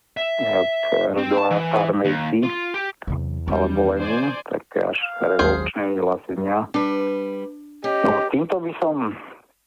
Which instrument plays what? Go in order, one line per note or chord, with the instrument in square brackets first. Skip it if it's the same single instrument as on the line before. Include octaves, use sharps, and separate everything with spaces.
[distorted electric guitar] E5
C4
A5
E3
D#2
F4
G4
[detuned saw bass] E2 [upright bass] C3 F#3
[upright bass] D#3 [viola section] G3
[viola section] C5 D5 G#5
[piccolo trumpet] F5
[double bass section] G#1 D#2 F#3 [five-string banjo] G#4 C5
[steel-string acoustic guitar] G3 B4 [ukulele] D4
[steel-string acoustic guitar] C#4 [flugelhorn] G4 [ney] D#5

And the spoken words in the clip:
jak Armejci, alebo Lenin, také až revolučné vyhlásenia. No týmto by som,